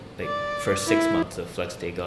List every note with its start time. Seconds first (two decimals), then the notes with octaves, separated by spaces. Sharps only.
0.24 D5
0.87 E4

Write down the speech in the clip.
like first six months of Flexday go?